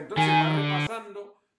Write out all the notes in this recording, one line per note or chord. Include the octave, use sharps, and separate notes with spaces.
D#3 G#5
D3